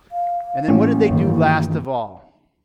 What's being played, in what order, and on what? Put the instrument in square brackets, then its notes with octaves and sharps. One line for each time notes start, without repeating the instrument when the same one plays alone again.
[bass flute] F5
[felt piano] A1 [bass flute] A#3 [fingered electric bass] C#4
[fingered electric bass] G2 D#3 E3